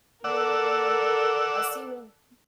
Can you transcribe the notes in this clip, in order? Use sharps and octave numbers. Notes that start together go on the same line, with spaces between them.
A4 A#4 D5 F#5 E6